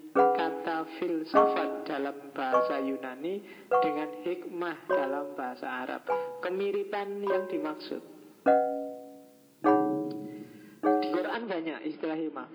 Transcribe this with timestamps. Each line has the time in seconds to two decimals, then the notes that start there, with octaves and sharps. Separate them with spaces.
0.15 C#4 G#4 B4 F#5 B5
1.34 C#4 G#4 D#5 F#5 C#6
2.52 B4 D#5 G#5 C#6
3.71 B4 F#5 C#6
4.89 F#4 C#5 B5
6.09 B4 G#5 B5
7.27 F#4 C#5 B5
8.46 C#4 B4 D#5 F#5
9.64 D#4 G#4 C#5 F#5 B5
10.83 D#4 G#4 C#5 F#5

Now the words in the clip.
kata filsafat dalam bahasa Yunani dengan hikmah dalam bahasa Arab. Kemiripan yang dimaksud. Di Quran banyak istilah hikmah.